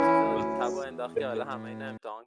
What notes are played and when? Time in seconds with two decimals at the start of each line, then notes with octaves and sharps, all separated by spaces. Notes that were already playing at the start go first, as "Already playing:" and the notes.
Already playing: E3 C#4 E4
0.20 D2
0.51 F#3
0.83 E2
1.13 A2
1.44 A2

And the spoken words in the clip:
چیزا تبا انداخت که حالا همه اینو امتحان